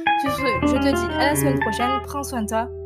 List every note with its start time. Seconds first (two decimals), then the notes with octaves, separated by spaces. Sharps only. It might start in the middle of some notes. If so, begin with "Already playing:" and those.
0.07 G#5
0.26 D5
0.38 C5
0.63 D4
0.76 C#4
0.93 F4
1.09 D#4
1.32 C#3
1.62 A5
1.80 G#4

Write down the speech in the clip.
Sur ce, je te dis à la semaine prochaine. Prends soin de toi.